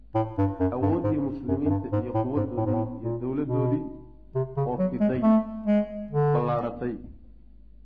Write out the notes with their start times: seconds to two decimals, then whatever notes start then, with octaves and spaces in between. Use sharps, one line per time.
0.15 A2
0.38 G2
0.60 F#2
0.82 G2
1.04 G#2
1.48 F#2
1.65 F#2
1.70 G2
1.92 G#2
2.14 A2
2.36 G#2
2.57 A2
2.66 G#2
2.74 A2
3.03 A#2
3.46 B2
4.35 C3
4.57 C#3
4.79 F#3
5.00 G#3
5.23 A3
5.66 G#3
6.11 D3